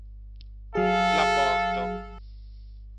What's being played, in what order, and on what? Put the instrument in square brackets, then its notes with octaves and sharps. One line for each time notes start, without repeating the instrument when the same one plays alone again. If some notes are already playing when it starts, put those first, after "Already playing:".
[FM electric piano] F#3 G#4 [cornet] A4 [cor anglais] F5